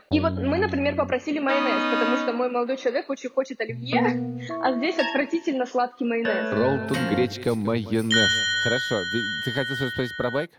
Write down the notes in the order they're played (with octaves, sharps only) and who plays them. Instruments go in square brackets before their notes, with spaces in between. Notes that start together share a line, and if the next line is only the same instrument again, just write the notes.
[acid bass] F#2
[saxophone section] B3 C#4 D#4
[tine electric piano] B2
[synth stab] A#3 B3
[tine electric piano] E4 E5 C#6
[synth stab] A5 A#5 G#6
[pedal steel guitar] A3 [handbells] B4 C#5 A6
[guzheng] F#2 F3 [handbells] A#6
[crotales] F#6 A#6 G7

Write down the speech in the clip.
И вот мы, например, попросили майонез, потому что мой молодой человек очень хочет оливье, а здесь отвратительно сладкий майонез. Ролтон, гречка, майонез. Хорошо. Ты хотел спросить про байк?